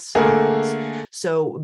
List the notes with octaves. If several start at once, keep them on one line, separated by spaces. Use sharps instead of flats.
D3 A3 A#3 G#4 A#4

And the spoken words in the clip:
sides. So